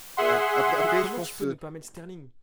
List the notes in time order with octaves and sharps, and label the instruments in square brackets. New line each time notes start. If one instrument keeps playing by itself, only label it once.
[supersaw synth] G#4 E5 F#5 C6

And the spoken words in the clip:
Ouais. Après, après je Comment pense. tu peux ne pas mettre Sterling?